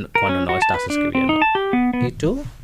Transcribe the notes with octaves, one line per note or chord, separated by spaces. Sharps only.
A#4
C#4
F#4
A5
B4
D4
C4
D#4
A5
G4
B3
B3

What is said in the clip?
cuando no estás escribiendo. ¿Y tú,